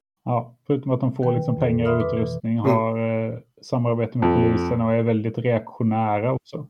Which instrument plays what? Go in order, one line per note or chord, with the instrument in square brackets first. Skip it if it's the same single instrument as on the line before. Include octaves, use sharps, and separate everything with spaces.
[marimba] D#3 E3 B4 G5
F2 A4
E5 B5 C6 D#6 F6
B4 D6
B2 E3
[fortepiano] F2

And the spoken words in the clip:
Ja, förutom att de får liksom pengar och utrustning, Mm. har eh, samarbete med polisen och är väldigt reaktionära också.